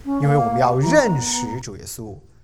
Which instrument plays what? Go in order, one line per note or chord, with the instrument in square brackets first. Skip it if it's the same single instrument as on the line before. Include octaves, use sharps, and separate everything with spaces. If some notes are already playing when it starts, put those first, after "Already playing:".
[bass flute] C#4
[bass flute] A#3 [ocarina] F5
[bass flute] G4
[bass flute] E3 [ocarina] A#5
[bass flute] B3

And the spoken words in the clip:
因为我们要认识主耶稣；